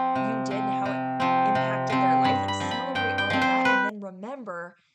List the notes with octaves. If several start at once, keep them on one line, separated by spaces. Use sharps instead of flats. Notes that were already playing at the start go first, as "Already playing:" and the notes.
Already playing: F3 C4
C3
F3 C4
C3
F3 C4
C3
F3 C4
G2 B5
B5
F3 C4
B5
G2 G5
G5
F3 C4
C5
B4